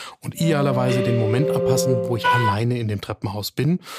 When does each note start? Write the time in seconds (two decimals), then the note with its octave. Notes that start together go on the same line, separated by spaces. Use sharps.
0.36 G3
0.89 G4
1.39 F3
2.24 B4 B5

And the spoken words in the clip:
und idealerweise den Moment abpassen, wo ich alleine in dem Treppenhaus bin.